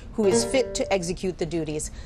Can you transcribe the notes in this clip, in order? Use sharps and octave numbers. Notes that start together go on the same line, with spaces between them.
G3
A#3
G3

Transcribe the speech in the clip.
who is fit to execute the duties